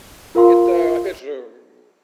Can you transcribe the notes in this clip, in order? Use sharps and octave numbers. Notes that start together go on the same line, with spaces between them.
F4 A#4 F5 C6